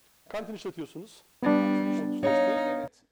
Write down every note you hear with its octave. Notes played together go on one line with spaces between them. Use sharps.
G3 B3 D4
D#4 C#5 F5